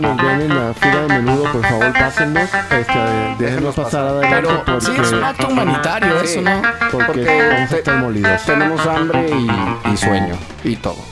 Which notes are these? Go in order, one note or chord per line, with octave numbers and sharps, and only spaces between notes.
A2
F3
G3
F3
G3
F3
G3
C3
D3
G3
A3
C4
A#3
A3
G3
G3
A#3
C4
C4
A#3
D3
F3
F3
D#3
F3
F3
D#3
C3
C3
C3
D3
G3
F3
G3
A#3
A#3
A#3
C4
A#3
C4
A#3
A3
A3
G3
D#3
D3
C3
A#2
A#2
A2
A#2
A#2
G2